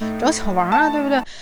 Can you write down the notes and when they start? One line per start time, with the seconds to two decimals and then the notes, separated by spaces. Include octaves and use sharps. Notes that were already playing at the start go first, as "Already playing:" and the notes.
Already playing: A2 A3 D#4
0.72 A5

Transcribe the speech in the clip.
找小王啊？对不对？